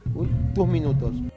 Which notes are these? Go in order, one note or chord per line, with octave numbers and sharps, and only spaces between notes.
A#2
D1
D4
B2
C#3
B3